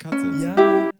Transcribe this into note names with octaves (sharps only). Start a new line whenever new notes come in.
C#4
E4 G4